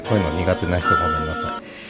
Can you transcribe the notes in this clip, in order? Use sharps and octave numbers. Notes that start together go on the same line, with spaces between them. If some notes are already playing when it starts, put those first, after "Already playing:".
A#2 A#3 B3 A#5
E6 F6 A6